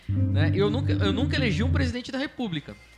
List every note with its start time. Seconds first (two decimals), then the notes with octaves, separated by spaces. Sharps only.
0.09 G2
0.16 C4
0.25 G2
0.41 D3 D4
0.58 D3
0.65 D4
0.73 G2
0.89 F2 D4
1.05 F2 D4
1.13 C4
1.22 D3
1.37 D3 D4
1.53 F2
1.61 C4
1.70 D3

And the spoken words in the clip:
Né? Eu, nunca, eu nunca elegi um presidente da República,